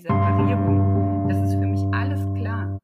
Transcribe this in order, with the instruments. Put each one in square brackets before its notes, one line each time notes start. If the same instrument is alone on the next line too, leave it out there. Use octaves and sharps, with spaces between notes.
[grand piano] G2 C6
G2
G2
G2
G2